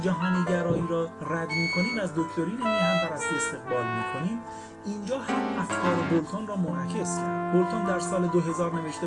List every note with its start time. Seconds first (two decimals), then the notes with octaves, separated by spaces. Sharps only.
0.21 A#5 E6 F6 G#6
0.46 B4 D5 F5
0.69 C2 B2 D3 D#3 F3 F#3
1.51 C#7
2.66 E5
3.19 A#4
3.67 F#4
5.28 G#3 A#3 C4 C#4 G4 F#5
5.69 G#2 E4 C#5 B5 F6
5.83 F2 G#2 F#3 C#4 A5 C6
6.68 F3
7.01 F4